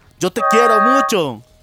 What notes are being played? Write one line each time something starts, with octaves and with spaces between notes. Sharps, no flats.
C#5 D#5 G5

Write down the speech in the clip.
Yo te quiero mucho.